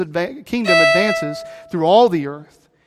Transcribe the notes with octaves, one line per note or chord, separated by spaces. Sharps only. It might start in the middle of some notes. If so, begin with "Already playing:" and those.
E5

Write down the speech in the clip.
adva- kingdom advances through all the earth,